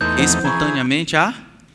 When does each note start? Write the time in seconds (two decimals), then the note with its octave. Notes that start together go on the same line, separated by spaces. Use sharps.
0.01 E2 A3 D#4 B4 C6 G6
0.18 F3 C4 E4 C5 F#5
0.45 E3 G#4 A#5 B5 C#6